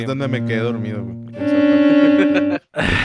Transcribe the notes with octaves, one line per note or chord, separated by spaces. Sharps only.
A#2
C#4 D4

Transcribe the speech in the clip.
es donde me quedé dormido, güey. Esa parte. me quedé dormido.